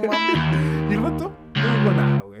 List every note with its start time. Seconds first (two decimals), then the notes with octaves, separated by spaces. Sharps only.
0.13 E4
0.35 D#2
1.56 C#2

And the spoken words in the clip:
no mames. Y el vato no dijo nada, güey.